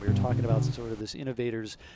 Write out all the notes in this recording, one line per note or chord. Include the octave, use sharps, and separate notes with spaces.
G2 B2
A2 C3
B2 D3